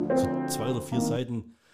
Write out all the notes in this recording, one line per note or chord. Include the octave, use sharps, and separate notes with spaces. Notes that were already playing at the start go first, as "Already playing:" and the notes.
Already playing: D2 D3 F3
C4
D#3 A#3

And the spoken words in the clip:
So zwei oder vier Seiten